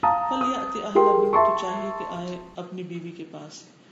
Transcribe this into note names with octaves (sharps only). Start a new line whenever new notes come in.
F5 A5 A#5 D#6
D#6
G4 G#4 A#4 G5 C6
E5 A5 C6 C#6